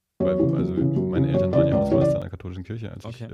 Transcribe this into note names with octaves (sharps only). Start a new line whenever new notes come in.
F#2 C#5
C#3 E3
F#2
C#3 E3
F#2
C#3 E3
F#2 C#5
C#3 E3 D5
C#2 D5
C#3 E3 C#5
D5